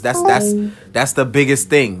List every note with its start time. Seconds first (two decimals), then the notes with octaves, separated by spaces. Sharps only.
0.14 F4
0.25 G4
0.35 G#3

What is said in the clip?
That's that's that's the biggest thing.